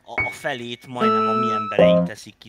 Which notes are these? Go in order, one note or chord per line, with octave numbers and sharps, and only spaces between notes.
C#7
A3 E6
F2 C5 D#5